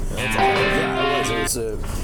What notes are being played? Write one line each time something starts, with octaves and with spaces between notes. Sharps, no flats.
A2
G#3 B3 G4
C3 D#3 G3 D5
D#5
F4 F#4
F3